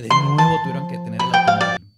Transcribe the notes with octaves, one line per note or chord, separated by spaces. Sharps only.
E3 C6
E3 A5
F3
B5
G5
F5
D5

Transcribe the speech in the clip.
de nuevo tuvieran que detener el automóvil.